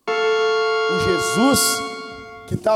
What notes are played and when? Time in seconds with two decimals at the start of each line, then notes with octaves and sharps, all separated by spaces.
0.08 A4 F5 C#6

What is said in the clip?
O Jesus que está